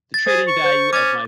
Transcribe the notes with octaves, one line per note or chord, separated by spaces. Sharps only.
A6
G#4 C5
C#6
C5 G6
C#4 D6 A6